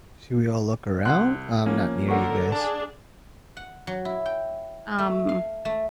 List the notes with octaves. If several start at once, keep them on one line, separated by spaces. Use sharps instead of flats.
C2 F#5 C6 F#6
F3 A#3 C#4
D3 A#4 F#5 C#6
D4 G#4 A5
F#5
F#3
E4
G5
A3
F5
A3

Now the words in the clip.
Should we all look around? I'm not near you guys. Um,